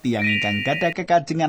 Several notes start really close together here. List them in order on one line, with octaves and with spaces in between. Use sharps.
D7 A#6 D#7 B6 F7